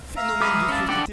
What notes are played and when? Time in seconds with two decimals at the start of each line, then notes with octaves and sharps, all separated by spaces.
0.16 E5 F5 A#5
0.42 G#3 B4 D6 D#6
0.69 C#4 A5
0.89 D4 A4 D5 F#5 G5 D6